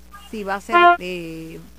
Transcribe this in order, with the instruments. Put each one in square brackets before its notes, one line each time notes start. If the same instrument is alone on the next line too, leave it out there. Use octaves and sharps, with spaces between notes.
[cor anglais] F4